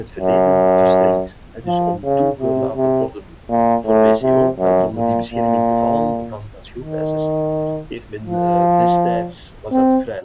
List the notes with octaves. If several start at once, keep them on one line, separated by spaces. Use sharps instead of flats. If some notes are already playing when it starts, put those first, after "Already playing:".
F#2
F3
C#3
C3
C3
A#2
A2
C3
F#2
A#2
A#2
D#3
F3
C4